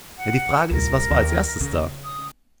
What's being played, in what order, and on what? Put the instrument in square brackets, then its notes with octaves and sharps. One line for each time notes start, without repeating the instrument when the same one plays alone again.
[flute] F#5
[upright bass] D1 C2 [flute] A#4
[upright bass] D#2
C#3
[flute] D#6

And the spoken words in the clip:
Ja, die Frage ist, was war als erstes da?